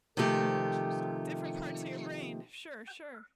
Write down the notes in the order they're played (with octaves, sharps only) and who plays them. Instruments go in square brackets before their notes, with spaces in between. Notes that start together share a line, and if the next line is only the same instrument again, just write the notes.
[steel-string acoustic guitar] C3 D#3 F3 A3 G4